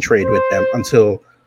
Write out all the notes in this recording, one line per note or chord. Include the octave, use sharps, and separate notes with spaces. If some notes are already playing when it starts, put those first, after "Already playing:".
C5